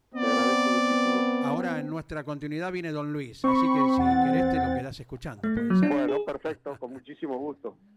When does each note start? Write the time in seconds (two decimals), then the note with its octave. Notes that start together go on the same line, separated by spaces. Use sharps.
0.15 B3 C4 D5
3.44 C4 B5 C#6
3.97 E2 F#5 A6
5.44 A3
5.57 A#3
5.70 F#3
5.83 D4
6.08 G#4